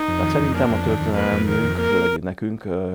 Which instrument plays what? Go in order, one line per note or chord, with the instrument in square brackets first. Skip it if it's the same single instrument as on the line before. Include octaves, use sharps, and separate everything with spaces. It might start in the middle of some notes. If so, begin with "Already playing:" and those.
Already playing: [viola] D#4
[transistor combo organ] F2
D#3
F2
[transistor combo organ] A#3 [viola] D4
[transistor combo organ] F2
D#3
F2
[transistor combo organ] A#3 [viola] B4
[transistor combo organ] F2
[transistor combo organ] D#3 [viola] A#4
[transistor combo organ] F2
[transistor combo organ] A#3 [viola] A#4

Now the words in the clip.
Tehát szerintem a történelmünk, főleg nekünk,